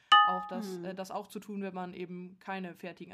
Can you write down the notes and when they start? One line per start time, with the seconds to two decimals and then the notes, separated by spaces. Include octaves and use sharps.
0.12 G#5 D#6 A6 F#7